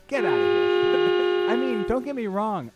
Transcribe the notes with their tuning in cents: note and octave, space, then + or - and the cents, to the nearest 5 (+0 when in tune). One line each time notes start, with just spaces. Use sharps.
F4 +40 G#4 -40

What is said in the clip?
Get out of here. Um, I mean, don't get me wrong.